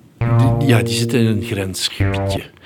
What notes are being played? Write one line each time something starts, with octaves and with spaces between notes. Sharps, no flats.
A#2
G2